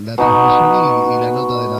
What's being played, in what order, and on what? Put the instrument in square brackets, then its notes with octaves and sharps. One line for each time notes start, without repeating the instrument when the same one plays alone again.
[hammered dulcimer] B2 D#4 F#4